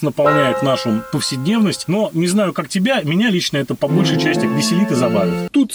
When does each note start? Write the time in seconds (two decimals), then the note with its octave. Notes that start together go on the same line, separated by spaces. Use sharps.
0.24 C5 G#5 C6 E6 F6 A#6
3.87 D#3 E3 C4 F4 A4
4.35 A3 C#5 A5
4.95 F3 A4 E6 F6 C#7